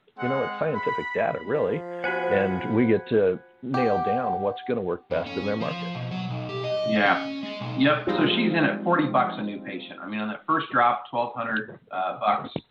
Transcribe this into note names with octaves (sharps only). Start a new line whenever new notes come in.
G#3 C4 F#5
B5
F3
F#4 C5 F#5 G#5 B5
G4 F#5
F2
C#4
F3
B2
F#3
B1
G4
D#5
C#4
G#3
B1
F3 G3 G#3 C4 D#4 F4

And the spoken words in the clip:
You know, it's scientific data, really, and we get to nail down what's going to work best in their market. Yeah. Yep. So she's in at 40 bucks a new patient. I mean, on that first drop, 1200 uh, bucks,